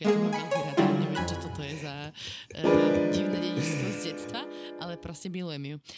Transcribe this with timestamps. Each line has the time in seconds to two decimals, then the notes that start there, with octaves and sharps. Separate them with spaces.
0.05 G#3 A#3 G#4
0.33 G#5 B5 C#7
0.51 C#5 G#5
0.77 D3 F#3 G3 E4 F4
1.15 F2 G#5 B5 F#6
2.64 F3 G#3 D4 A#4 B4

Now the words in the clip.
Ja to mám veľmi rada. Neviem, čo toto je za uh, divné dedičstvo z detstva ale proste milujem ju.